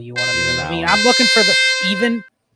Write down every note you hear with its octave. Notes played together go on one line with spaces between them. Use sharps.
C5
C5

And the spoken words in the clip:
you want to move. I mean, I'm looking for the even